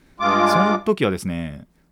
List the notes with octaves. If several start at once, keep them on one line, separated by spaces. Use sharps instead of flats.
G2 G#3 F4 D6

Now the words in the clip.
その時はですね